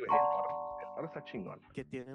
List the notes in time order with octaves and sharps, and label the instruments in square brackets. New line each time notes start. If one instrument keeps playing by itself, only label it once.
[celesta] D5 F#5 A5 A#5 C6 C#6